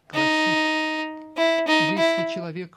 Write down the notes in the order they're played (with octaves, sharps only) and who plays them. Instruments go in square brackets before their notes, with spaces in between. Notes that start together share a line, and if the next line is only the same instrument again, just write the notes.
[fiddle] D#4
E4
D#4
E4